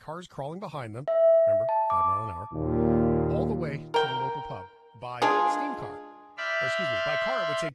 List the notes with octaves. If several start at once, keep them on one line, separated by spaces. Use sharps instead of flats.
E5
A5
D6
D#2 A#2
A#4 G5
G#3 D4 F4 G#4
D5 E5 B5 C6 F6 G6